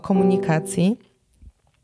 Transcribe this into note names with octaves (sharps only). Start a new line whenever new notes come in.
B2 G3 G4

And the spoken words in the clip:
komunikacji